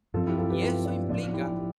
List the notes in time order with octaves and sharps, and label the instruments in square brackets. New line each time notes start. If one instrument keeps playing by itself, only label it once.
[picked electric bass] G2 F3 C4 [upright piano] F4 A4
[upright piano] E4 G4
F4 A4
G4 B4
F4 A4
D4 F4
[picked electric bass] A2 F3 B3 [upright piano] D4 F4
[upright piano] E4 G4